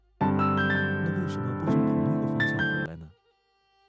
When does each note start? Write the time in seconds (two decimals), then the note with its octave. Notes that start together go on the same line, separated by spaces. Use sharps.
0.21 G2 D3 C4 A5
0.39 E6
0.57 G6
0.70 A6
0.75 G6
1.67 D3 A3 C4 E4
2.40 A6
2.59 G6